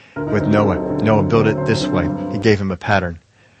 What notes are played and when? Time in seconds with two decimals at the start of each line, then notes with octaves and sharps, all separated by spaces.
0.16 D2 A#4
0.27 D#4
0.39 D3 F#3 C4 D#4
0.52 G4
0.63 D2 A4
0.86 D3 F#3 C4
1.10 D2
1.35 D3 F#3 C4
1.57 D2 C5
1.81 D3 F#3 C4
2.04 G2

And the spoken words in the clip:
With Noah, Noah built it this way. He gave him a pattern.